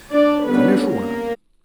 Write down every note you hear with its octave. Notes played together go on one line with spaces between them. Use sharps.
D4 D5
D3 G3 A#3 B3 C#4 B4
A#3 A#4